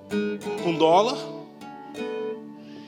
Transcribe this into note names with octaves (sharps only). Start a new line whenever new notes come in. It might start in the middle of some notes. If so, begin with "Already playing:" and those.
G2 G#3 D#4
D#2 F#3 G#3 G#4
D#3 A3 E4
C#4
B3 A4 D#5